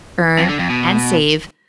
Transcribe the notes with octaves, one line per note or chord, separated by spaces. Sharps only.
F2
D3
F2
B2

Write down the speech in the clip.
earn and save